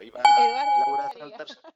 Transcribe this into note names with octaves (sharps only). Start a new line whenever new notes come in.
G#5